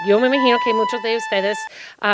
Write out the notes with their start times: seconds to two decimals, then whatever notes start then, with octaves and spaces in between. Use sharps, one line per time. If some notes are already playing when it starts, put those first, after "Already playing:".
Already playing: A5
0.34 B5
0.90 A5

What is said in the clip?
Yo me imagino que muchos de ustedes,